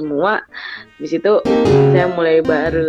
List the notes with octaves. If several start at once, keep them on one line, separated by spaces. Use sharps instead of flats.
A#3 C4 D#4 G4 A4
C#3 G3 A3 C4 F#4 G#4
F4 E5
C4
D2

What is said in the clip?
semua di situ saya mulai baru